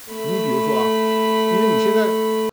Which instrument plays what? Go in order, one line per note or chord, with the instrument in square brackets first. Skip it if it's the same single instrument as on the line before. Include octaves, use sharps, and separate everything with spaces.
[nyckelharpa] A3 B5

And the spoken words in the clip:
你比如说啊，因为你现在。